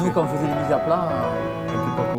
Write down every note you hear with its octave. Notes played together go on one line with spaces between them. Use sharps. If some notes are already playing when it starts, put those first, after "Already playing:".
Already playing: B2 A5
F#3
F#5
A2 E5
E3
A2 C#5
B4
E3 C#5
B2 C#5
F#3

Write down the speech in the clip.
nous, quand on faisait les mises à plat, Ouais, t'es pas con.